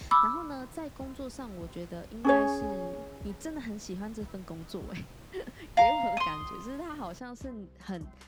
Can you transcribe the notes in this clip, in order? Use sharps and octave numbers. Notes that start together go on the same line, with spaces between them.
B5 D6 E6
C#4 G#4 C#5
F5 A#5
C6 D#6